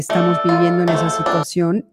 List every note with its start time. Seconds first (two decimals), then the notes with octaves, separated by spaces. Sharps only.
0.09 A3 A4 D5
0.49 F4
0.87 A3 A4
0.95 C5
1.02 A4
1.26 D4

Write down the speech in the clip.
estamos viviendo en esa situación